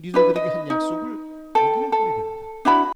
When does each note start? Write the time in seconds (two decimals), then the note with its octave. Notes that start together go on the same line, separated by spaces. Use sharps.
0.14 D4 E4 B4
0.36 D#5
0.70 D#4
1.55 A4 G5
1.92 A4
2.65 D4 E4 F#4 B5